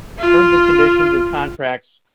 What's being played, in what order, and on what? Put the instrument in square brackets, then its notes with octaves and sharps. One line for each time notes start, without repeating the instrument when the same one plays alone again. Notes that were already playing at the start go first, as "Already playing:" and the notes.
[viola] F4